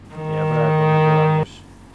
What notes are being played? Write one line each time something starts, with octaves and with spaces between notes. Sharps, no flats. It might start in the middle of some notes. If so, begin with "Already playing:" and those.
D#3